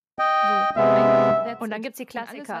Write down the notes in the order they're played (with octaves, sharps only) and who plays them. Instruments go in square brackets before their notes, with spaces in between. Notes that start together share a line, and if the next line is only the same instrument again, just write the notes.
[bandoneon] D#5 G5
[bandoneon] C3 G#3 B3 [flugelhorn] E5